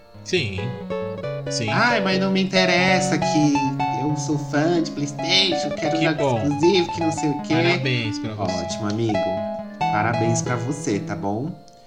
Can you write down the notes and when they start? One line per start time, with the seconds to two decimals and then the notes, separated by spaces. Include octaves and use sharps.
0.14 G#2
0.36 G#2
0.58 F#3 G#4 B4
0.80 F#3
0.90 A4 C#5
1.01 G#2
1.18 C#5
1.23 C#3 B4 D5
1.46 C#4 B4 D5
1.67 C#3 E5 G#5
1.90 C#4 B4 D5
2.12 C#3
2.34 C#3
2.55 F#3 C#5 E5
2.78 C#3 G#5
2.88 D5 F#5
2.99 F#3
3.21 C#3 E5 G#5
3.43 C#4
3.55 A5
3.65 C#3
3.80 F#5 A5
3.88 C#3
4.09 C#3
4.32 C#3
4.54 C#4
4.76 G#3
4.98 C#3
5.19 C#4 E5 G#5
5.41 G#3
5.52 D5 F#5
5.63 G#3
5.71 D5
5.78 E5
5.85 C#3 D5 F#5
6.08 C#3
6.19 E5
6.27 C#3 D5
6.36 C#5 E5
6.51 G#2 G#5
6.63 A5
6.73 G#2 G#5
6.89 A5
6.95 G#2
7.01 E5 G#5
7.16 D4 F#5 A5
7.39 G#3
7.50 E5 G#5
7.62 G#3
7.83 D4
8.04 D4
8.27 G#2
8.48 G#3 E5 G#5
8.70 G#3
8.93 G#3
9.09 F#5
9.14 G#3 E5 G#5
9.37 G#3
9.59 G#3
9.81 E3 F#5 A5
10.02 G#2
10.14 E5 G#5
10.25 E3
10.46 E3 G#4 B4
10.68 E3
10.91 E3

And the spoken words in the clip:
Sim. Sim. Ai, mas não me interessa que eu sou fã de PlayStation, quero Que jogo bom. exclusivo, que não sei o quê. Parabéns pra você. Ótimo, amigo. Parabéns pra você, tá bom?